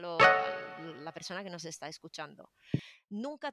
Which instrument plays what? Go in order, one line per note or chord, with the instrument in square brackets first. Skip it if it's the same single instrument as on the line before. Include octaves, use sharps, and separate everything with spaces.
[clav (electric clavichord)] A4 C#5 D#5 F#5